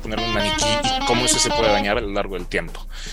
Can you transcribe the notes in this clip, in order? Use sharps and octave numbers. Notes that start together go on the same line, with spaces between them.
F4
D#4
D4
C4
C#4
E4
D#4
D#4
D4
D4
C#4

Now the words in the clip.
ponerle un maniquí y cómo ese se puede dañar a lo largo del tiempo.